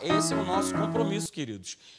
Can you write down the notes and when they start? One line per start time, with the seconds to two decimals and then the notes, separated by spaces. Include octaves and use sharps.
0.10 E3 D#4
0.31 F#2 C#4
0.53 F#2 D#4
0.74 E3 D#4
0.95 E3 C#4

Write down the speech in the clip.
Esse é o nosso compromisso, queridos.